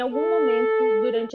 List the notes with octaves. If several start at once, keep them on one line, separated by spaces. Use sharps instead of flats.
A4